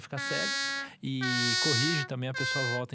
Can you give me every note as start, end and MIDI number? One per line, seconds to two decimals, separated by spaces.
0.18 0.85 61
1.22 2.03 66
2.35 2.78 72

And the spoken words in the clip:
fica cega e corrige também a pessoa volta